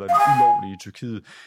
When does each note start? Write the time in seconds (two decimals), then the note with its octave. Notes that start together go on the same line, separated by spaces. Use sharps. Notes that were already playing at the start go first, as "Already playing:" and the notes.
0.08 F5
0.14 D#6
0.19 G#5